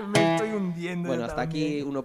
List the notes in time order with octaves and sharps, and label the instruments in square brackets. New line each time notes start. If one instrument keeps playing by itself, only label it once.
[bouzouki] E3